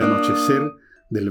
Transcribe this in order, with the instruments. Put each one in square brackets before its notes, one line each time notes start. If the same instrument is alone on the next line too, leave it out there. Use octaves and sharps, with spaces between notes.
[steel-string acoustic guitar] A#3 D4 D5 [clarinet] D#6